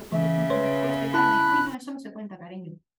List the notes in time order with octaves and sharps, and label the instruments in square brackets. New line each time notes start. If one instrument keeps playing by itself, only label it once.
[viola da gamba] C#3 [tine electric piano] E3 [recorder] E5
[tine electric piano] B4 C#5 C6
[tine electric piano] E4 A5 [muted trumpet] B5 [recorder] F#6